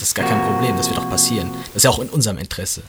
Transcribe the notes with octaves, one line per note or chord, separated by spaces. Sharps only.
C3 F3 A#3 F#4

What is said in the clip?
Das ist gar kein Problem. Das wird auch passieren. Das ist ja auch in unserem Interesse.